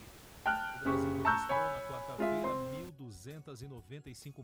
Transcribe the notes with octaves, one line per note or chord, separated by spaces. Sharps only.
G5 A5 F6 F#6
F#1 C#3 G4 C#6
A5 A#5 C#6 E6 F#6 G6
C#5 G#5 B5
G#3 F4 E5
C4 C6